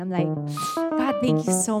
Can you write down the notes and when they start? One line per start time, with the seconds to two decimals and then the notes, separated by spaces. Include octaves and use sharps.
0.18 D#3
0.37 D3
0.57 D#6
0.77 E4
0.91 D#4
1.09 D5
1.28 D#3
1.48 F#3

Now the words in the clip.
I'm like, God, thank you so